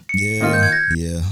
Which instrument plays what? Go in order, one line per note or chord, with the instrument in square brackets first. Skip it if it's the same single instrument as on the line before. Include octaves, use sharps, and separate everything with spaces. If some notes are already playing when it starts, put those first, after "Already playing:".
[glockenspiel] C#7
[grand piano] D#3 A#3 F4 [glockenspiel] F6
[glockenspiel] G6
G#6
A#6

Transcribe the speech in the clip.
yeah, yeah.